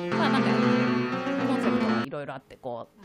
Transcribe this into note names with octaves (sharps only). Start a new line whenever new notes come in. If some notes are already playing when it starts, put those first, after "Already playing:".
Already playing: F3
C3 A3
A3
C3 G#3 A#3
A3 B3
B2
B2
F#3 C4
C#4
B2 A#3 C4
A#2 A3 B3
A3
A#2